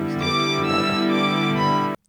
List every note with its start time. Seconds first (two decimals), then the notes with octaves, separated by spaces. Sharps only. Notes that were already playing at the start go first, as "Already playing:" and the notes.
Already playing: D3 G3 B3 E4
0.20 D6
0.65 E6
1.10 D6
1.56 B5